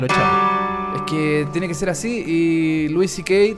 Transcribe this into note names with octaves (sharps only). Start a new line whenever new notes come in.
F#3 G3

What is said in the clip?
lo echaron. Es que tiene que ser así. Y Louis C.K.